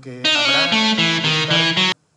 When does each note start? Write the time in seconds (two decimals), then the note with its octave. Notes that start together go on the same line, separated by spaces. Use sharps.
0.25 D#4
0.35 D4
0.45 C#4
0.72 A3
0.98 E3
1.24 D#3
1.51 E3
1.77 F#3